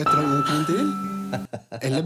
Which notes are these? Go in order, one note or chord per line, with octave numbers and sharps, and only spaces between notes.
D3 E6
C#4
G3
G3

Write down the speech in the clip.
et trinn til. Eller